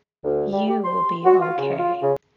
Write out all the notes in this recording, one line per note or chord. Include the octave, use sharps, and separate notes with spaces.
D2
G3
G4
C6
F#4
F4
C#3
F4
C#3